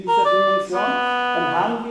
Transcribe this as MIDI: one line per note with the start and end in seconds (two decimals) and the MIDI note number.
0.08 0.24 70
0.25 0.61 74
0.75 1.83 59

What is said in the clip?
dieser Dimension, dann haben